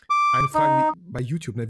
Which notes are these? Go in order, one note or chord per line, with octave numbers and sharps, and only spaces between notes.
D6
D#4